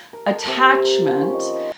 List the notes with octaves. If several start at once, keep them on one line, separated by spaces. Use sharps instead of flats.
A#4
A4
C3
G4
A#4
F3
C#4
D#4
C5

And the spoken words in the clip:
Attachment,